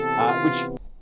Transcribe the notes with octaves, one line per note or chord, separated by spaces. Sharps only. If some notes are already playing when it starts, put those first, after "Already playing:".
Already playing: C3 E3 B3 A4
F4